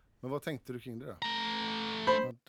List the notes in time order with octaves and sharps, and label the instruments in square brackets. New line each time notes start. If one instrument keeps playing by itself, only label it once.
[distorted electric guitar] A3 A#5
[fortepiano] C5 B5